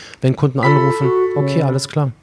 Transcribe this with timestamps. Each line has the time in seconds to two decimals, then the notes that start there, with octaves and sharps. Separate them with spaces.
0.63 F4 A4 B5 B6
1.02 F#4
1.35 C#3